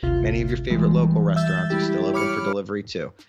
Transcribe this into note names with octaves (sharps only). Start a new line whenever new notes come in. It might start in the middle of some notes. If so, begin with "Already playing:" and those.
G#1 D2 C3 F4
E3 G3 G#3
E5 E6 G6 A6
G3 E4 G4
C#5 B5 D6 F6 C#7